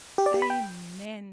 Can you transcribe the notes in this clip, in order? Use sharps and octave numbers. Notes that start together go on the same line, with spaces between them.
G4
D5
G4
B5
G5